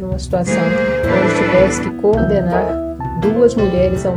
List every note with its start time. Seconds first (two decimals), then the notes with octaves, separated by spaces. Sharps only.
0.47 G3 A3 A#3 G#4 C5
1.06 A2 E3 G3 D4 A4 B4
2.17 C3 E3 F#3 E5 G6
2.52 A4 A#4 C5 D#5 E5 G#5
2.69 E4 E5
2.99 C3 A5
3.36 C5